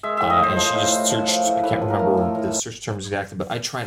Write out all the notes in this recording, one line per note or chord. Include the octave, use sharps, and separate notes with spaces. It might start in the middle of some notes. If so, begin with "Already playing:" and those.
G#3 E5
A2 E5
D#5
G#3 C5
F3
A2
A2
F3
F3
A2
A2 B4
F3
A#4
A3
A2
A2